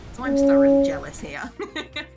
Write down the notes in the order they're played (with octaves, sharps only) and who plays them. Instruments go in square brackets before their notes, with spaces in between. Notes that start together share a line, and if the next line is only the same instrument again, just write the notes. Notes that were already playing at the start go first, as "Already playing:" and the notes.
[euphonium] C#4